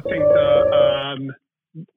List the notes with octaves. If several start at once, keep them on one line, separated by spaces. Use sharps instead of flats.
C#5
D5
C#5
D5
C#5
D5
C#5